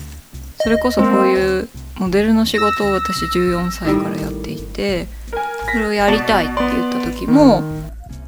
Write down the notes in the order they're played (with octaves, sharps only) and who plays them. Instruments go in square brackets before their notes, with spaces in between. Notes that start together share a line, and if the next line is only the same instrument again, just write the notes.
[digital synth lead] D#5
[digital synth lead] G#3 [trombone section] A#3 C4
[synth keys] E6 A#6
[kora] A2 D#3 G3
[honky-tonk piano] A#4 G#5
[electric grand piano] A#6 B6
[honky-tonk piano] B2 [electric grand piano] D5 A5
[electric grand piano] B3 D5 [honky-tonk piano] C6
[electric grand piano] D#3